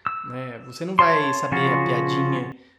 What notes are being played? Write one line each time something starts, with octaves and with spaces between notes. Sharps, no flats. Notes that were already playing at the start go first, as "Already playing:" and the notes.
E6
C#5 A5 C6
C#3 F3 C#4 F4 F#4